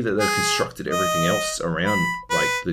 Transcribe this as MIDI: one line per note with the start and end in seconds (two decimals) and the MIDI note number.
0.20 0.63 68
0.91 1.51 75
1.86 2.17 83
2.30 2.58 71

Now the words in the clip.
that they've constructed everything else around like the